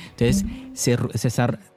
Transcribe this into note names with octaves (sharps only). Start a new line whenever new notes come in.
C4
G3
C4
A#3
C4